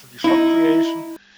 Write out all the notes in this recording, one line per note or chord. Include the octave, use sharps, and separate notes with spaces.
D#4 E4